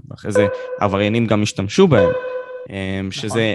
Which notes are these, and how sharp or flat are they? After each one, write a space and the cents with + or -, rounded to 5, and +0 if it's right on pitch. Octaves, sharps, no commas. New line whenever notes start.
B4 +30
B4 +35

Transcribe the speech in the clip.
ואחרי זה עבריינים גם ישתמשו בהם, שזה